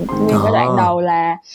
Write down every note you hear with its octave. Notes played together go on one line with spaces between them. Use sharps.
G#2 D#3 G#3 C4 C6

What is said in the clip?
nguyên cái đoạn đầu là